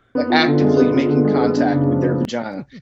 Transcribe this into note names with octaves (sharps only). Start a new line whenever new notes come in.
B3
F4
D3
G#3
B3
F4
D3
G#3
B3
D4
C#3
F3
B3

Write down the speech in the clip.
like, actively making contact with their vagina,